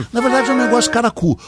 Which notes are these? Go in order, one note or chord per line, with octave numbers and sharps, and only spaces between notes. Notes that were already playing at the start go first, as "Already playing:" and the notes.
A4
F#4
A#4
C#5
D#4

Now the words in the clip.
Na verdade, é um negócio caracu.